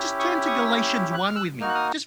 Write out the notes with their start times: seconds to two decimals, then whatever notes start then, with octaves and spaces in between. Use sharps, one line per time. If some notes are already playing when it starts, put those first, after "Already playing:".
Already playing: C#4 E4 G4
0.19 C#6 D#6
0.47 C#6 D#6
1.14 F#6
1.26 F6
1.36 E6 F#6
1.61 A#3 D#4 F#4 F6
1.69 F#6
1.75 D#6 F6